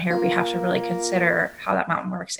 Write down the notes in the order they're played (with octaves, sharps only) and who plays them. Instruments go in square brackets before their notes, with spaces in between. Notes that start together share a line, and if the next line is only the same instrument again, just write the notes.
[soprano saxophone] A#3 [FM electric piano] F4